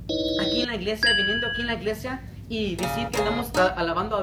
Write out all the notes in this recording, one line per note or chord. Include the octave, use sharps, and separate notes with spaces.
D#4 E4 B4 C#5 D#5
G#6 F#7
A#2 C#3
D#2 C#3 G#4
D#4 C#5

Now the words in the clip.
aquí en la iglesia, viniendo aquí en la iglesia y decir que andamos alabando a